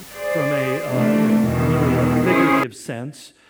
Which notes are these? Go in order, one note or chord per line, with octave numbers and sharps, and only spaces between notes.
G#4 C5 D5
C3 E3 A3 A#3 D4
E2 G#2 B2 D#3 E3
D#3 C#4 E4 G#4 C5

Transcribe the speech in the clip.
from a uh, you know, literally a figurative sense.